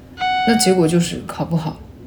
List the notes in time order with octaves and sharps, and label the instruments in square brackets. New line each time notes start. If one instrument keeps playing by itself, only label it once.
[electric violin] F#5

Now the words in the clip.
那结果就是考不好。